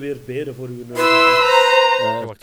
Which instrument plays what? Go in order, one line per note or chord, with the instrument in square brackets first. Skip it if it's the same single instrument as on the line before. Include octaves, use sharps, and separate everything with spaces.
[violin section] E4 C6 E6 [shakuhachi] B4
[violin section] C5 A#5